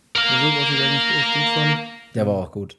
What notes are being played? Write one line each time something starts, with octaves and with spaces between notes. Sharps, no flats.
A#4 F5